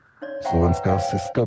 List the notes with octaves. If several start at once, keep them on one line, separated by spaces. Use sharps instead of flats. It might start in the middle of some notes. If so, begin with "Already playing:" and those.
D#4 C#5 D5
C5 E5 F#5 G5 A#5 C#6
B4
C#5 D5 F5 G5 G#5
C5